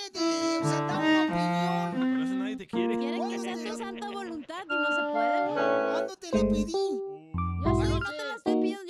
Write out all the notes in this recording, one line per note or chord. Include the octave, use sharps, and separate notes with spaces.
E4
D3
D#4
F3
C4
A#3 F4
D4 F6
F5
A2 C#4 B4
G1 G#3 A3 C5
G4
F2 D6
B1 G#2 E4 F#4 C6
F6
A#3 D#4 F#4